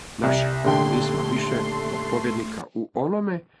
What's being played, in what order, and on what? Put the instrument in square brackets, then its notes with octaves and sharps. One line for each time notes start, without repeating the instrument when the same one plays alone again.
[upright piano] C2
[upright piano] D#1 D3 G5 [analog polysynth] A3 C6